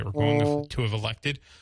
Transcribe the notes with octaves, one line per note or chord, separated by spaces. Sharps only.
D3